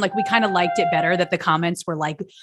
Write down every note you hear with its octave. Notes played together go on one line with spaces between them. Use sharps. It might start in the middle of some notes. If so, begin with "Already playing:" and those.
G5
F5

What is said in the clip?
Like we kind of liked it better that the comments were like,